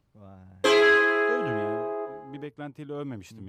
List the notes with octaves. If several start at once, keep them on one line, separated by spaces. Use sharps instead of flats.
E4 G#4 C5